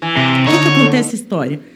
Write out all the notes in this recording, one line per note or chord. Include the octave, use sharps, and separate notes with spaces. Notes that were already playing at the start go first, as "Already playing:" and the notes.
E3
C3
D3 D#4 C#5